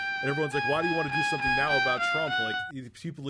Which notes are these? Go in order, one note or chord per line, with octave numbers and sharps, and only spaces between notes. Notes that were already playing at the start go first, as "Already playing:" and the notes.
Already playing: G5
G#5
G#5
G#5
G#5
G5
F5
F#5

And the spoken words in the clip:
And everyone's like, "Why do you want to do something now about Trump?" Like people